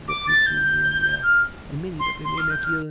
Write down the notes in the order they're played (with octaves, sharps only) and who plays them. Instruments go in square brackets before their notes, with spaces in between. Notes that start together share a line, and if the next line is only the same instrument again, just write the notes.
[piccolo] D6
A6
G6
F6
C6
C6
F6
G6
F6